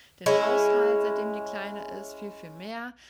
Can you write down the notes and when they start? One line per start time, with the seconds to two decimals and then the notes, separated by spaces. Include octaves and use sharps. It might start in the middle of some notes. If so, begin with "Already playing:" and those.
0.26 G#3 C#4 E4